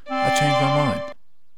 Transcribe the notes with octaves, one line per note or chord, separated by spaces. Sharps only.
C4 D5 C6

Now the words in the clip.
I change my mind.